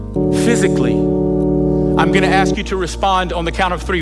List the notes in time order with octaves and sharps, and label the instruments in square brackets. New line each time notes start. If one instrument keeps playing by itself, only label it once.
[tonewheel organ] D3 F#3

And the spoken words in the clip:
physically. I'm gonna ask you to respond on the count of three.